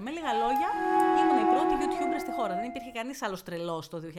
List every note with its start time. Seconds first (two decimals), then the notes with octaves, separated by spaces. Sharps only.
0.23 G#5
0.74 E4 F#4
1.95 F5